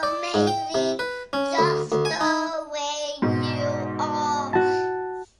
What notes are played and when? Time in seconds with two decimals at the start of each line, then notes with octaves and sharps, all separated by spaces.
0.03 D5
0.34 G#2
0.47 G5
0.75 C3
0.99 B4
1.33 C#4
1.59 D2
1.92 D2
2.05 G#5
2.21 D#4
3.22 G#2 B2
4.53 F#4 A5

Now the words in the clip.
amazing just the way you are.